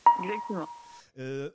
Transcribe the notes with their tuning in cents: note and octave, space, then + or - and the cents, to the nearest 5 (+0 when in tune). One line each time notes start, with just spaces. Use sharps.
A#5 +30